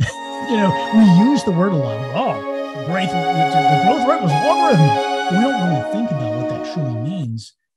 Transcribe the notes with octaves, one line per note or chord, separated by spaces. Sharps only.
A#3 C#4 G#4 A#5
C#4 G#4 C#5
D#5
C#5
D#5
C#4 G#4 F#5
C#4 G#4 G#5
F#5
A#3 D#4 F#4 D#5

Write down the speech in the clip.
you know, we use the word a lot. Oh, the growth, the growth rate was logarithmic, but we don't really think about what that truly means